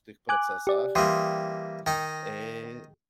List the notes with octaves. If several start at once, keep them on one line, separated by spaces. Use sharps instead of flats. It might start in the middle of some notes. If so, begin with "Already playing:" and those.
G#5 D6 F#6
G4 D5
E3 G3 A#3 G5 C6 D#6
D#3 D#4 G5